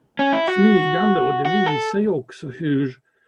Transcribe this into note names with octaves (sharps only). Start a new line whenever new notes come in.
C#4
E4
F#4
F#4
A4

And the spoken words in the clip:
smygande och det visar ju också hur